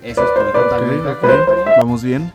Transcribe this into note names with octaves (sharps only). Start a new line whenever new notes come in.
B4 D5
C5
B4 D5
B4
C5
C5
E5